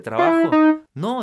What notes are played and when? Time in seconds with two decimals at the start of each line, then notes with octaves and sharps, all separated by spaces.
0.18 F4
0.27 E4
0.52 D#4